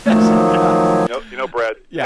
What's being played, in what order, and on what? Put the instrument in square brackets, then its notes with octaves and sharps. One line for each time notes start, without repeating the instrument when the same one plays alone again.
[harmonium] D#3 F3 F#3 [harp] A3